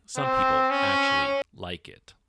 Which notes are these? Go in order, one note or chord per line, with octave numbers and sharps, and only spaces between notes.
C4
C#4